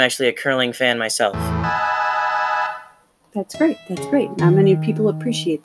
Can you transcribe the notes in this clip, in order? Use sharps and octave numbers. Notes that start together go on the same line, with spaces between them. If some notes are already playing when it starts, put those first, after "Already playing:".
E2 A2
D#5 F#5 G#5 A5 B5 E6
E5
C#3
D#3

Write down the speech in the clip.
actually a curling fan myself. That's great. That's great. Not many people appreciate